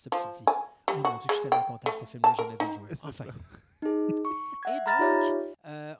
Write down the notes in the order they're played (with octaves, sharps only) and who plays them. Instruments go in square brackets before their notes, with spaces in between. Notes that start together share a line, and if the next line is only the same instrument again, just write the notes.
[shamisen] F3
G#5
G3
F#4
G#3
G5
A3
A5
A#4
D#4
[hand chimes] D#4 G#4
C#6
E5 F#5 G#6
A#5 B5 F6 A6 A#6
D#4 F4 G4 C#5 D5 E5